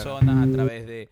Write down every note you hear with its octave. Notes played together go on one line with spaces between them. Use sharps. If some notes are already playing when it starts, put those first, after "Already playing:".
C3